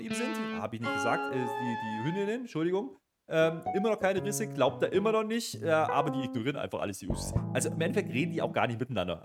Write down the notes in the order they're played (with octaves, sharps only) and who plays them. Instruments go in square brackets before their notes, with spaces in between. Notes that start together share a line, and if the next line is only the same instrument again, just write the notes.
[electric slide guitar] A3
[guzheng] C#4 C6 [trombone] G#4 [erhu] F6
[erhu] A5
[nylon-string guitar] F4
F#5
C#5
C#3
B2
E3
[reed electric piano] A2
B4
C4
[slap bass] F#1 E2
A2 E3 G3 G#3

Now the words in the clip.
ihm sind. Habe ich nicht gesagt. Äh, Die, die Hündinnen, Entschuldigung. Ähm, immer noch keine Risse, glaubt er immer noch nicht, äh, aber die ignorieren einfach alles, die Usos. Also im Endeffekt reden die auch gar nicht miteinander.